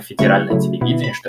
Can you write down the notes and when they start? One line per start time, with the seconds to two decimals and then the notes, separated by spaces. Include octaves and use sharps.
0.19 C#3 F#3 A3 E4 C#6
0.50 C#3 F#3 A3 E4
0.81 B2 B3 E4
1.04 B5